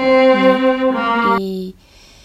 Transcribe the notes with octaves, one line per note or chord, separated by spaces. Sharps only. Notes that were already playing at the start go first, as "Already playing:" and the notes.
Already playing: C4
A#3